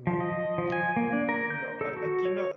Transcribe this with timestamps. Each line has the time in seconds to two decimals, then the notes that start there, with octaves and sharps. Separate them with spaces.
0.07 F3
0.20 D#5
0.58 F3
0.72 G#5
0.97 A#3
1.13 D4
1.29 A#4
1.50 G6
1.81 A4
1.97 F#4
2.25 C#5